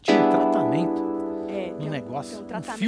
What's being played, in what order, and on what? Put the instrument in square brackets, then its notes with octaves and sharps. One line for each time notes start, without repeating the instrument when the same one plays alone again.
[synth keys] G3 B3 D4 E4 G#4 E5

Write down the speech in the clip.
tinha um tratamento É, no tem, um- negócio. tem um um tratamento